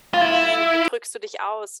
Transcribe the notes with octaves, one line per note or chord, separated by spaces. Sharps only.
F4
E4